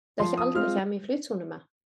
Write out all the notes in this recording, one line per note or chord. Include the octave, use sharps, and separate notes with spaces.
F3 C6
D#6
G#3 C4 F4 F6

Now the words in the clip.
Det er ikke alt jeg kommer i flytsone med.